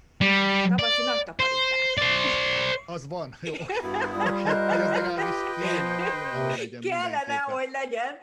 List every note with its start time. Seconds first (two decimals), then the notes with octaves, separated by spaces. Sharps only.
0.21 G3
0.79 D5
1.40 C5
1.98 C5 D5
3.83 G2 B3 E4 F#4
4.11 G3 F4 B5 D#6
4.45 A#4 C5 D#5 F#6
5.17 G4 B4 D#5 G5
5.60 F3 C5
6.31 C3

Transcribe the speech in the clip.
hm, tavaszi nagy takarítás. Az van, jó. Okay. vagy az legalábbis kéne, kéne, hogy legyen Kellene, hogy legyen.